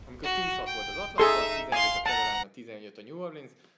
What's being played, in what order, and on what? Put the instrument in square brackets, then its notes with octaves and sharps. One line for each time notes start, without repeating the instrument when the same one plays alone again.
[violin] F#4
G5
[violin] D#4 E5 [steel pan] G#4 A4 C6
[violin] F5 C6 [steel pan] G#5
[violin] F#5 A#5 [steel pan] A5